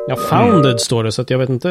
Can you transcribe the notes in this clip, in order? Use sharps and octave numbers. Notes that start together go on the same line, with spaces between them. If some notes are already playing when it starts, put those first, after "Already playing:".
Already playing: F#4 A#4 D5
D#6
G4 A#4 D5 D#6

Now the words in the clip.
Ja, founded står det så att jag vet inte.